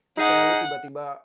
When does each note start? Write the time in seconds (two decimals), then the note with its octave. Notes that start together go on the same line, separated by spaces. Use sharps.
0.18 D#4 G#4 F#5